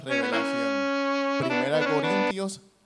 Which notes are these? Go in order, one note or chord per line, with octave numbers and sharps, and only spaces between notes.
C#4
B3
E3 A#3 C#4
E4
B3 D4
B3
D4
C#4
B3 D4